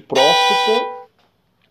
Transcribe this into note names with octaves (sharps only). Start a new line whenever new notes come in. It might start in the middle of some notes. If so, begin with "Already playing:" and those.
B4 G5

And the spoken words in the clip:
próstata